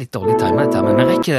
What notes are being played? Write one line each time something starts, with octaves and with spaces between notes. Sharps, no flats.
B2 A3 E4 A4
D5
C5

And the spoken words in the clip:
litt dårlig tima, dette, men vi rekker